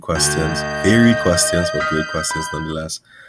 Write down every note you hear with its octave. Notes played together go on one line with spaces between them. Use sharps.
D2 F#4 G6
D#5
D#6 F6 B6
B5